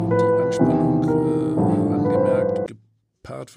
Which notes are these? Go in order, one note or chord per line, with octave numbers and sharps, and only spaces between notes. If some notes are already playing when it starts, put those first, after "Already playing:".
Already playing: A1 A2 F3
B4
E2 C3 D#3
A#4
A1 G2 D3 F3
B4
C5
B4